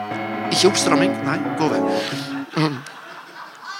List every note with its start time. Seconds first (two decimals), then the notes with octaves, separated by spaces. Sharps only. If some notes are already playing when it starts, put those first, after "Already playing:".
Already playing: G#2
0.11 A2
0.34 G#2
0.45 G#2
0.56 A2
0.67 A2
0.78 C#3 F#3 C#4
1.22 C#3
1.33 D3
1.45 B2
1.66 G#2 F#3 A3 C#4 F#4
2.11 C#3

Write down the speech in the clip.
Ikke oppstramming, nei, gave. Mm.